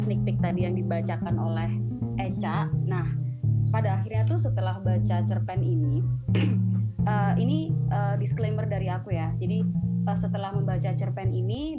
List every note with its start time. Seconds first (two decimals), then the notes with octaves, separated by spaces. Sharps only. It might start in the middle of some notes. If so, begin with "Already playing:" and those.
Already playing: B2 G#3
0.39 F3
0.50 F#3
0.59 A#2 G3
1.22 G3
1.30 A#2 G#3
1.91 B3
2.01 A#2 A#3
2.18 B3
2.29 G3
2.37 G#3
2.54 D#3
2.72 B2 D#3
3.43 A2 D3
4.14 A2
4.85 A2 G#3
5.56 B2
6.28 A2 F#3
6.99 B2 F3
7.10 F#3
7.21 F3
7.69 B2 D#3
8.31 D3
8.40 A#2 D#3
9.11 A#2 E3
9.47 F3
9.75 E3
9.82 A#2 F3
10.54 B2 D#3
11.24 A#2